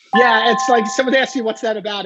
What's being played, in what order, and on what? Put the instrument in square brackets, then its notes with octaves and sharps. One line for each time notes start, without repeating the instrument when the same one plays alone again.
[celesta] G5 C6 A6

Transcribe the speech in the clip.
Yeah, it's like somebody asks you what's that about.